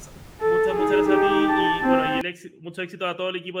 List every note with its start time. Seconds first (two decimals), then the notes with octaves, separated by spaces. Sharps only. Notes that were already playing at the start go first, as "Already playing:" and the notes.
0.41 A4
0.73 D#4 G#4
1.08 D#4 G4
1.48 A5
1.82 C4